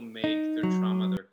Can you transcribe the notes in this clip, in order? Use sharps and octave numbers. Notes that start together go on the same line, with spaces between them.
D#4
F#3